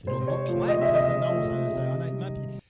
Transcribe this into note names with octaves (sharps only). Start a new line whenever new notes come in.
C3 C5
C#5
F3 A3
D#5
E5
C3
D#5
F3 A3
C3
D#3 G3